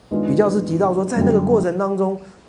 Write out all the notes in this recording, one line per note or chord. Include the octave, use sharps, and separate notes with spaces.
D#3 G#3 B3 D4 F4
F#2 D3 G3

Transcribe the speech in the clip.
比较是提到说，在那个过程当中，